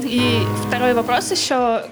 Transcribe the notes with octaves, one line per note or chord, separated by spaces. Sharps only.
G#2 B2 D#4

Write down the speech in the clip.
И второй вопрос еще.